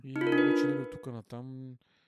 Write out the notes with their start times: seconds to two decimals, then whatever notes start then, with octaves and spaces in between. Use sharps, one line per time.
0.16 D#4
0.21 F4
0.27 A#4
0.32 D4
0.38 B4